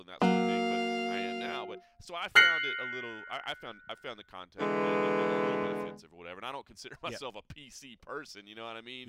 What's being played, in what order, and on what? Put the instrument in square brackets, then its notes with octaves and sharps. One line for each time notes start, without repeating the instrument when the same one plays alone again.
[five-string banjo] F#3 [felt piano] A#3 [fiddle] F5
[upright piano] F6 F#6 A#6 C7 C#7 F#7
[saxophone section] D3 E3 G#3 B3